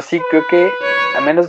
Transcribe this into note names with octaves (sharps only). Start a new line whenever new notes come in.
B4
C#5